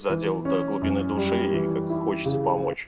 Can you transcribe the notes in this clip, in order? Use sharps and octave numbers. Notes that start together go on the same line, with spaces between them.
E3
C#4
F#2
G3
E3
E4
C#3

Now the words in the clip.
задел до глубины души, и как-то хочется помочь.